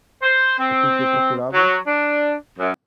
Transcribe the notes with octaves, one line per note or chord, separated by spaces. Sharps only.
C5
C4
F#3
D4
F#2